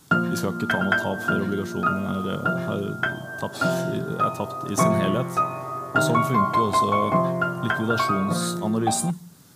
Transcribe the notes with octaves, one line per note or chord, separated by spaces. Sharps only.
A#2 F3 F6
G6
F6
G6
A#2 F3 F6
D#6
F6
C3 F3 F6
G6
C3 F3 F6
D#6
C3 F3 C#6
D#6
C3 D#3 F6
C#6
C6
C6
C6
C#6
C3 F3 C6
F6
G6
F6
C#6
D#6
A#2 F3
G5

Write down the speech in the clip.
vi skal ikke ta noe tap før obligasjonene er, er, tapt, er tapt i sin helhet. Og Sånn funker jo også likvidasjonsanalysen.